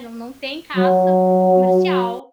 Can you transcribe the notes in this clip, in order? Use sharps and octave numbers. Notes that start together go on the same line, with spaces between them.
F#3